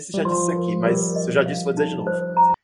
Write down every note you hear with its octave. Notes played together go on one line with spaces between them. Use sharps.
G3
F3 C6
A#4
G3 A#4
D#5
F5
D#4
C5
A#5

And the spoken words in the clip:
se já disse isso aqui, mas se eu já disse, vou dizer de novo.